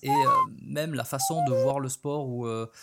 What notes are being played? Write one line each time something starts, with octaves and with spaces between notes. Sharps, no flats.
G#5
A#5
C#6
C6
G5
F5
C5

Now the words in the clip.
Et même la façon de voir le sport où